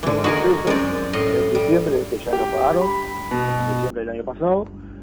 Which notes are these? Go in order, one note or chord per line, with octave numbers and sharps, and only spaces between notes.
D3 E3
D#4 F#4 G#4 A#4
F#2 G#3 C4 D5
A2 D#5
G3
G4
B5
B2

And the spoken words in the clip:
mil pesos en diciembre, que ya lo pagaron, en diciembre del año pasado.